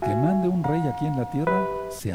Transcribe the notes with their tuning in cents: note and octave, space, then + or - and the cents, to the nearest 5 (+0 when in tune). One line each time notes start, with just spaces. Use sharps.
F#4 +0 E5 +40 G#5 +5
F#5 -45 A#5 +35
G4 +0 B4 +0 E5 -35